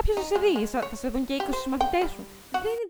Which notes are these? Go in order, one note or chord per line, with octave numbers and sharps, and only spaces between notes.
D#4
G#3
G#3
C#5
G4
C5
G5
G3
F#4